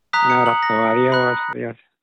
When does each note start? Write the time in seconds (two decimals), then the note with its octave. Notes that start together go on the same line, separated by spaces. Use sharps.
0.13 A#5 D#6 F#6 B6
0.30 C#7
0.46 F#7
0.63 A#6
1.12 B5 F#6